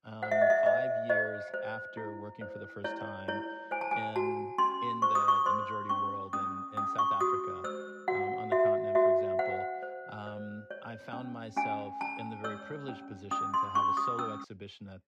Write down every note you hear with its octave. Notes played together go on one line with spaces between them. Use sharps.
C5 F#5
E5
D#5
E5
C5 D#5
C5 D#5
C5
E4
C5
E4 C#5
E4 C#5
C5 G#5
A5
G#5
F#4 A5
C#4 C6
C5 C#6
D#6
C#6
C5 C6
C#4 C#6
C#4 D#6
C#4 D#6
C#6
F#4 D#6
C5 E6
F#4 F#5
F#4 E5
F#4 E5
C5 F#5
C5
C5
C#5
C#4
C#4 G#5
C#4 A5
C#5 E6
C#4
C#4 D#6
C6
C#4 C#6
D#6
C#4 E6